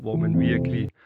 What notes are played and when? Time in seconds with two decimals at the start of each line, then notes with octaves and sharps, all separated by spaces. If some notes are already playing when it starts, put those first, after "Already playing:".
0.13 E3
0.34 F2
0.55 C3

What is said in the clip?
hvor man virkelig